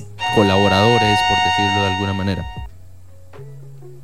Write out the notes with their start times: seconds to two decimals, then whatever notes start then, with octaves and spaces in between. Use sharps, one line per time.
0.19 F#5 A#5